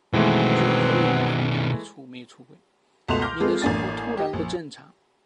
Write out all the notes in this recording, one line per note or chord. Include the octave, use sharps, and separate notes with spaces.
B2 D#3 E3 F#3 G#3 A3 B3 C4
C#2 B2 A3 F#4 C6 F7
C6 D6 F6 G6 A#6
G#3 C4 F4 G#4 A4 B4
A1 A#3 D4 G#5 A6
G4 D#5
A#1